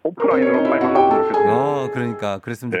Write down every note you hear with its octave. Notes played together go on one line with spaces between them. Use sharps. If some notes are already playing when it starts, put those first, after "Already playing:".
A#4
C4 C5
C#4 C#5
D#4 D#5
E4 E5
F#4 F#5
G4 G5
A4 A5
G#4 G#5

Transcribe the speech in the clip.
오프라인으로 빨리 만났으면 좋겠습니다. 어, 그러니까 그랬으면 네.